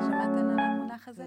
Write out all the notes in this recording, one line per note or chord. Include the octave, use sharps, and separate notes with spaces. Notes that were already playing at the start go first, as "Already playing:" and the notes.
Already playing: F#3 A3 C#4
A5
G#5